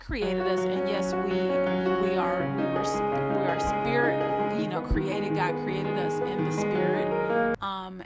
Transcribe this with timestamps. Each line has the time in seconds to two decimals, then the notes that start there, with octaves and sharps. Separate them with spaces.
0.22 F#3
0.40 F#4
0.57 F#3
0.75 C#4
0.95 F#3
1.12 F#4
1.31 F#3
1.49 C#4
1.66 F#3
1.86 F#4
2.03 F#3
2.22 C#4
2.40 C#3
2.58 D#4
2.76 G#4
2.94 G#3
3.12 C#3
3.30 D#4
3.49 G#4
3.67 G#3
3.84 C#3
4.03 D#4
4.21 G#4
4.39 G#3
4.58 D#3
4.75 B3
4.94 D#3
5.11 G#3
5.30 D#3
5.49 B3
5.67 D#3
5.84 G#3
6.03 D#3
6.21 B3
6.39 D#3
6.58 G#3
6.75 F#3
6.93 D#4
7.11 A#4
7.29 A#3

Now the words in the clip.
created us, and yes, we we are we were we are spirit. You know, created. God created us in the spirit, um,